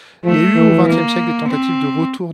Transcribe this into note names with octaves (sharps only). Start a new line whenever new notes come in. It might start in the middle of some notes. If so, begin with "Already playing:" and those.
F3 A3
E3
A#3
C4